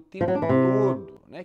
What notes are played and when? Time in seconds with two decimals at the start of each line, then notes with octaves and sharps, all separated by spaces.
0.21 F3
0.28 F#3
0.35 D4
0.42 E3
0.49 C3